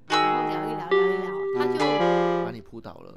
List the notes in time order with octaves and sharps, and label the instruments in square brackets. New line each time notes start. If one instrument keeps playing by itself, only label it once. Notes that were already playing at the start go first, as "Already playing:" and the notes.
[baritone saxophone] D#3 [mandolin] F#4 G#4 E6
[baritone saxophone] F#3 [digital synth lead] G4
[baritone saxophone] B2
[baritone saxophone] D3 [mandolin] G#4 D5 B5
[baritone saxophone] F3